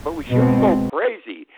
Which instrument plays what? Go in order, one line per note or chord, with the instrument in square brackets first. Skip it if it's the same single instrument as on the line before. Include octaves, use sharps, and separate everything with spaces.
[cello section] B2 G#3 C4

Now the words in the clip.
but we shouldn't go crazy